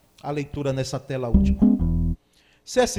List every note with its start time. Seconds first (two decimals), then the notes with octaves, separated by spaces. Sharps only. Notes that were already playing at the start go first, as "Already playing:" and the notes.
1.34 D1 C#2 G3
1.62 G#3 B3 C#4
1.79 E1 E2